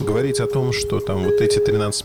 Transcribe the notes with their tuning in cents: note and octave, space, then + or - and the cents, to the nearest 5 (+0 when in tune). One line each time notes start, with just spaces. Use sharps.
G#4 -15
G#4 -5